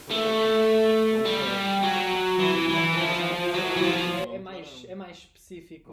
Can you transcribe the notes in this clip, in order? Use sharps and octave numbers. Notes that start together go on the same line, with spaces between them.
A3
G3
F#3
E3
E3
F3
F#3
E3
F3